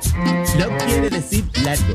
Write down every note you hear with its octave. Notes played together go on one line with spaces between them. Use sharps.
F3
C#3